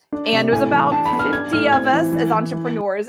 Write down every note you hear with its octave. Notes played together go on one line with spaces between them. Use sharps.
D4
C3
A2 G#5
E3
D4 A5
B5
B3
F6
D4 G#6
A2 F6
C4 G#6
E3
E3
E3
E3